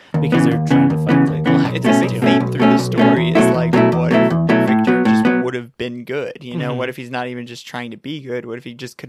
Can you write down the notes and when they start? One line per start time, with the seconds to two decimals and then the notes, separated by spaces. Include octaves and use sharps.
0.14 D#2
0.32 C#3 E3 B3
0.51 D#2
0.71 C#3 E3 B3
0.90 D#2
1.09 C#3 E3 B3
1.27 D#2
1.46 C#3 E3 B3
1.65 B1
1.85 B2 A3 C#4
2.03 B1
2.22 B2 A3 C#4
2.40 B1
2.60 B2 A3 C#4
2.79 B1
2.98 B2 A3 C#4
3.16 E2
3.35 B2 F#3 A3 E4
3.54 E2
3.73 B2 F#3 A3 E4
3.92 E2
4.11 B2 F#3 A3 E4
4.30 E2
4.49 B2 F#3 A3 E4
4.67 A2
4.87 F#3 B3
5.05 A2
5.25 F#3 B3